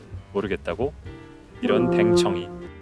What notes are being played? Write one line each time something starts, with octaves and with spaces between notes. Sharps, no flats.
B3
G4
F3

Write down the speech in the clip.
모르겠다고? 이런 댕청이